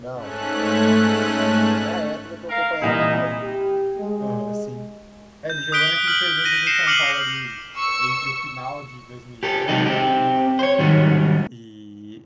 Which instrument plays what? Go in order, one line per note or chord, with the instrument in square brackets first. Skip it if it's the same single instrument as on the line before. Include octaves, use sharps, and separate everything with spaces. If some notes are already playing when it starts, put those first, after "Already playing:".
[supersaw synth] G#2 A3 C#4 F#6
[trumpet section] A#4 F5
[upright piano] C2 A#2 E3 [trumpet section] D#4 E4 D#5
[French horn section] G4
G#3
[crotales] G6
D#6 F#6 B6 D7 G7
F6 D7 F#7
G6 A#6 D#7
C7 C#7 E7
D6 F6 C#7 F#7
[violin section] C#6 E6 C#7
[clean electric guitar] G4 A4
C3 F#3 G#3 D#4 A4
C4 G4
C5 C#5
G#2 D#3 F#3 G3